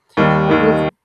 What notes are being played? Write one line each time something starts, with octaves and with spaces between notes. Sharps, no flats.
D#2 D#3 G3
D#2 D#3 G3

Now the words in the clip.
Donc,